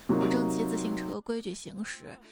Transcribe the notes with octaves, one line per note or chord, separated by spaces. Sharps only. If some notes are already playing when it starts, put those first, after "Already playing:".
C3 F#3 A#3 D#4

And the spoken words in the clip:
我正骑自行车规矩行驶，